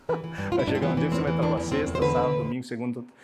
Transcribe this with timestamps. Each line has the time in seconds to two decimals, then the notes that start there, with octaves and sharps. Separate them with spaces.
0.09 E3
0.24 E3
0.38 G2
0.52 G2 F4
0.59 E4
0.67 G2 D4
0.75 C4
0.82 E3 B3
0.97 E3
1.12 E2 C4
1.27 E3
1.42 E2 D4
1.57 E2
1.71 E2 C4
1.87 E2
1.95 C5
2.01 D3 B4
2.16 D3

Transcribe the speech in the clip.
vai chegar um dia que você vai trabalhar sexta, sábado, domingo, segunda.